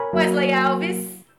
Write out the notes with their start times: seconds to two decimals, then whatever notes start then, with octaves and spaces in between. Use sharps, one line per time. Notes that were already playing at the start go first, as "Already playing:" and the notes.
Already playing: A#4 C#5 G#5 B5
0.13 F#3 A#3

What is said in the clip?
Wesley Alves.